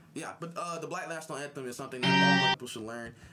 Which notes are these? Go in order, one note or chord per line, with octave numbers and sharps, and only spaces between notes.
C#3 F#3 G4 A#5 G6